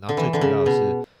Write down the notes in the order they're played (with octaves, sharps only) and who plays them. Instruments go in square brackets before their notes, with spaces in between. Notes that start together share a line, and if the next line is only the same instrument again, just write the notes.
[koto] D3
E3
D3
C#3
B2